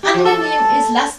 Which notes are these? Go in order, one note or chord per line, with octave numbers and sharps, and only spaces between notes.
G4
F3
A4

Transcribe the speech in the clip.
angenehm ist. Lass